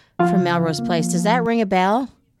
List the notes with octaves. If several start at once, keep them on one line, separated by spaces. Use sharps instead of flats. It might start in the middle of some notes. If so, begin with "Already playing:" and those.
F3 F4 F5
C#3
F2
A#3
F3
F3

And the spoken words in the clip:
from Melrose Place. Does that ring a bell?